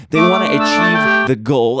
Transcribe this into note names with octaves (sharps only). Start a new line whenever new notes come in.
A3 D6
A3
D4
A4 E6
A3 D6
A5
A3 G5
G4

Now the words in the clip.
They want to achieve the goal.